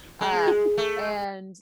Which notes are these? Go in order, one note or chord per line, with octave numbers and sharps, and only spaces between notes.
G#3
A3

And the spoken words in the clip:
Uh, and